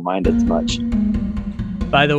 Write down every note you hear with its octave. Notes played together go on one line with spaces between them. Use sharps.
A#3
B3
A#3
G#3
G3
G3
F#3
F3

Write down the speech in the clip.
mind as much. By the